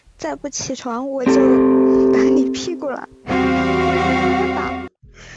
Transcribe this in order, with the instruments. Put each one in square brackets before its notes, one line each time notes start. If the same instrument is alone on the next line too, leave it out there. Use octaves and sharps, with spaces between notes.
[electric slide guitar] C4 G4 A4
[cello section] E2 G3 C4 F#4 G4 F5